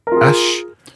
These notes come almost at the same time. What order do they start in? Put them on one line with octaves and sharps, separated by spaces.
A#4 F4 G#4